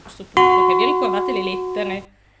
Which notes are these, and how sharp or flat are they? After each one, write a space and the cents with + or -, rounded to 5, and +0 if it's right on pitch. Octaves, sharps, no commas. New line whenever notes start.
F#4 -10 C6 -40